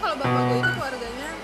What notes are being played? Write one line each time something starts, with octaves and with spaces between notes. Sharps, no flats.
B2
F#6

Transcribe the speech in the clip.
kalau bapak gue itu keluarganya